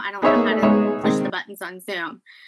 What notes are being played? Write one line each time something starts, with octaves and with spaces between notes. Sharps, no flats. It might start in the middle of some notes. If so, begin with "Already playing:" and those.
B3 D#4 G#4 C#5 E5
A#3
A3
G#3 B3 D#4 G#4 C#5 E5
D#3 G#3 C4